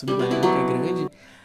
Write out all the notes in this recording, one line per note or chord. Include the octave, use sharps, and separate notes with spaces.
G3
B2
E4
F#3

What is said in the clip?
submarino que é grande,